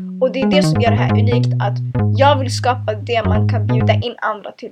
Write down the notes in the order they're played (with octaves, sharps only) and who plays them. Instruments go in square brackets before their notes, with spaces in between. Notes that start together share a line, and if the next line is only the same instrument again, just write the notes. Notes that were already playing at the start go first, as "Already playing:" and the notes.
Already playing: [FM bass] F#3
G#3
F#3
D#3
G#2
G#2
B2
G#2
B2
B2
G#2
F#2
G#2
B2
G#2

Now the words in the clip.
Och det är det som gör det här unikt, att jag vill skapa det man kan bjuda in andra till.